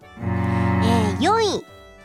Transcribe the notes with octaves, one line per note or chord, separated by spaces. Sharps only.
F#2 A#2